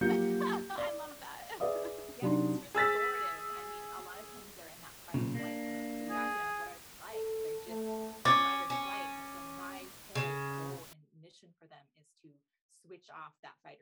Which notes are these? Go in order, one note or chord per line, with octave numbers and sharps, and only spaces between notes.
F3 F#3 A#3 G4 G6 C#7
D5
G#4 B4 D5 E5 D#6
C3 F#3 D4 D#4 C6
G#4 E6 A6 B6
B1 A#2 C#3
A#3 D4
G#4
A4
A3
C#4 D6 A6
C#4
C#3